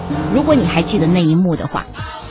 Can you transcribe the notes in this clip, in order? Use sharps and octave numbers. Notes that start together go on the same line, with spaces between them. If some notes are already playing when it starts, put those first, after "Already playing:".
Already playing: F1
D#2 D3
F1
D#2 D3